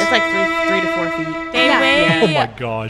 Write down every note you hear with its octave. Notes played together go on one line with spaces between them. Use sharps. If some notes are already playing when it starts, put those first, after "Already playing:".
Already playing: E4
E4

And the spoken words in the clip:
It's like three three to four feet. They Yeah. weigh Yeah. oh my gosh.